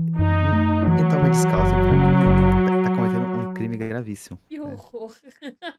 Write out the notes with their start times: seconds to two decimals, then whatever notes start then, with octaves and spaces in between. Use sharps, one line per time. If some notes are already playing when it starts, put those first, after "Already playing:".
Already playing: E3
0.18 F#2 D#4
0.53 A3
0.87 E3 F#3
1.22 E3
1.57 F#1
1.91 C#3
2.27 F#1